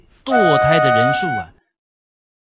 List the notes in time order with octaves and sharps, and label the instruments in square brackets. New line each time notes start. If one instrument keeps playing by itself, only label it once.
[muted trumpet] D#5 [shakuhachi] F#5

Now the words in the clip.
堕胎的人数啊，